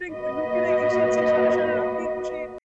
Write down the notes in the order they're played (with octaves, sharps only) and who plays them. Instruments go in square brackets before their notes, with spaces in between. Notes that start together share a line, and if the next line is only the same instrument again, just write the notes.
[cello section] A#3 F#4 B4 D#5